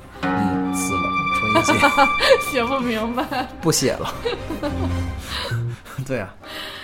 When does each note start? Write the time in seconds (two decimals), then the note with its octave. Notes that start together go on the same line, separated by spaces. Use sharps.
0.23 F#2
0.69 D6
4.71 F2
5.06 C#2
5.51 A#2